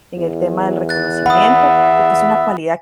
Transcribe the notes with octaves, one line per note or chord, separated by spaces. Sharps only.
E2
F#6 A6
E5 F#5 B5 D#6